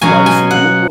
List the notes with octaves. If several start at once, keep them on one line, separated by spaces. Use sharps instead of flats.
B2 F#3 C#4 G#5
G#5
F#5